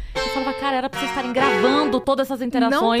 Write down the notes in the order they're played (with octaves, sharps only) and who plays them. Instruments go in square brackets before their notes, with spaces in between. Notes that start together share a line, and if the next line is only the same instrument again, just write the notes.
[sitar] C4 A4 C5
F#3 A#3
[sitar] A3 B3 [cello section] F#4 G#4 B4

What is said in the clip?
Eu falava, cara, era pra vocês estarem gravando todas essas Não interações.